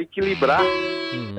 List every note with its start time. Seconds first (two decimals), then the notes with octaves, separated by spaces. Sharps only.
0.21 E2
0.59 E4 F#4 C#5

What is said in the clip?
equilibrar uhum.